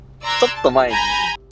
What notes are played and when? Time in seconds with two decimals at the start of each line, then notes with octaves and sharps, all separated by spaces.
0.23 D5 A#5 C6 E6 F#6 G#6
0.56 A5
0.90 G#5 A#5 B5 G6 G#6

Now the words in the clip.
ちょっと前に、